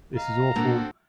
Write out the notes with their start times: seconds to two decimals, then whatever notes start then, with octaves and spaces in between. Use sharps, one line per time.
0.17 D#5 F5 A#5
0.56 A#2 A#3 C4 D4 F#4 A4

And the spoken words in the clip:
This is awful.